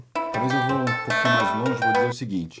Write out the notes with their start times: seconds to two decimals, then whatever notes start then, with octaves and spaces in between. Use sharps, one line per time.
0.15 E4
0.34 G3
0.50 G4
0.69 C4
0.87 A4
1.10 A3
1.25 A3
1.40 G3
1.66 A#4
1.82 G5
1.95 B3